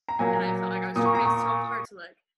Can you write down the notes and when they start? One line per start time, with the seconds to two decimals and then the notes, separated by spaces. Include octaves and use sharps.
0.08 A#5
0.19 A#2 F#3 A#3 G#5
0.96 A#2 A#3 D#6
1.05 C#6
1.15 A#5
1.25 C#6